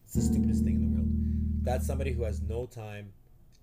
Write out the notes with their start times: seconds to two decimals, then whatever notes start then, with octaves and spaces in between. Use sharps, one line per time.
0.15 D#1 A#2 A3 B3